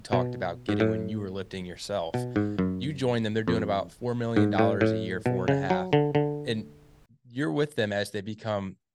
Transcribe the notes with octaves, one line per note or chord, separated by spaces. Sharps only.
B2
G#2
A2
B2
G#2
F#2
F2
G#2
A2
A2
B2
C#3
F#3
D3
D3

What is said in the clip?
talked about getting when you were lifting yourself. You join them; they're doing about four million dollars a year, four and a half, and you're with them as they become